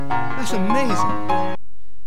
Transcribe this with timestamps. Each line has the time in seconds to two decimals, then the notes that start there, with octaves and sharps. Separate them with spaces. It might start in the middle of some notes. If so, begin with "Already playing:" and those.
Already playing: C#3
0.10 A#2 F#5 A#5
0.30 A#2
0.50 F#3
0.70 D#3 G#5 C6
0.89 G#2 D#6
0.99 A#5 C#6
1.09 G#2
1.29 F#3 G#5 C6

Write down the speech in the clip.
That's amazing.